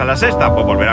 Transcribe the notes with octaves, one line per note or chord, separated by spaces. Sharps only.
D4
G2 B3
D3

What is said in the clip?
a la sexta, pues volverá